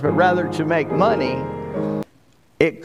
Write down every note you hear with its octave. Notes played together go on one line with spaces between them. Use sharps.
G#1 G#2 F3 G#3 G#4
F2 C3 D#3 G3 A#3 G#4
A#4
C5
A#4
G#1 G#2 D#3 G#3 C#5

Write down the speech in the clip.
but rather to make money, it